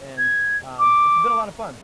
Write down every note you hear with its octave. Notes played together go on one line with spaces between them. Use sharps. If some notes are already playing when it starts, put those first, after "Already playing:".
G#6
D6